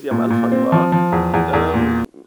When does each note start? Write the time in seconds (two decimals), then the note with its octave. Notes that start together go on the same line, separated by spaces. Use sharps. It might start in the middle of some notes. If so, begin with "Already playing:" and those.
0.11 A#2
0.31 A#2
0.52 C4
0.72 F3
0.92 F3
1.12 E2
1.34 E2
1.53 E2
1.74 A#2